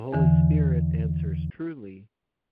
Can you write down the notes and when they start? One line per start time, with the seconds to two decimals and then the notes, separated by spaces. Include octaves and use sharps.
0.13 E2 D3 E3